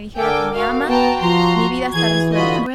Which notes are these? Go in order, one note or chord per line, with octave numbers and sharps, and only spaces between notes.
D3 A4 A#4 G5 G#5 D6
F#4 F5
B3 G5 A5 A#5
F3 A#5 C6
E3 G#4 G#6
D3 F4 F#4 D#5 B5